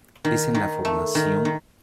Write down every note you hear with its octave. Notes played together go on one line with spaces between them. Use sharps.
D#3
D#3
A3
D#3
D#3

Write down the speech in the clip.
es en la formación,